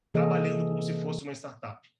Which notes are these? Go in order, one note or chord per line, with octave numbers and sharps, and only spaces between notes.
C3 E3 A#3 G#4 A4 D#5